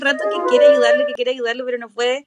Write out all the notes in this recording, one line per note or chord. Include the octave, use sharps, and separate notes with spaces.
D#5
G#4
F4
B4
D5